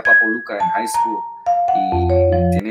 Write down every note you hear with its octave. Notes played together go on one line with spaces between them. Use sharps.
G#6
A5
A#5
F5
F#5
F2
C#5
F3